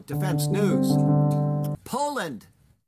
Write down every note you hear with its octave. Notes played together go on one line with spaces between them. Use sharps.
D3
D3
G3
C4
D3
D3